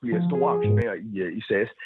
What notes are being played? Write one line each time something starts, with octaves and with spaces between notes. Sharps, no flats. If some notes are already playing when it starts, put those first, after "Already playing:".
F3
G#4
G#2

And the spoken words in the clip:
bliver store aktionærer i, øh, i SAS.